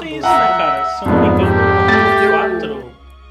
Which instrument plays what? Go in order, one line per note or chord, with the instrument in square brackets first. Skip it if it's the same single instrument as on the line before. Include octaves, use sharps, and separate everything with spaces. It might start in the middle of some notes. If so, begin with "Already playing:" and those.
[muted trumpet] E5 [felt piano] F#5 A#5
[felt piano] F2 G#2 D5 [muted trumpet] B3
[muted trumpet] G4
[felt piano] A3 A6